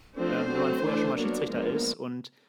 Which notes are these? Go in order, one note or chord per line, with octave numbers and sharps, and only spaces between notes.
F3 A3 C4 D4 C5
F#3 A3 C4
E3 A3 D4
F#3 A#3 B3 D4 A#4
F3 G#3 A#3 B3 D4 A#4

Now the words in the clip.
ähm, wenn man vorher schon mal Schiedsrichter ist und